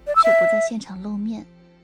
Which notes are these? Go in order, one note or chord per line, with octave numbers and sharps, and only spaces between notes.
D5
E6
E5